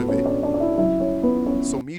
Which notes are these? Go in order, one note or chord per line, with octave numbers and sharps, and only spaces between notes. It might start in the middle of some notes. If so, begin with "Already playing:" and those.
Already playing: A2 A3 B3 F#4 A4 B4
C#4 C#5
D4 D5
D4 D5
D5
E4 E5
C#3 F#3 E4 E5
C#4 C#5
B3 B4
C#4 C#5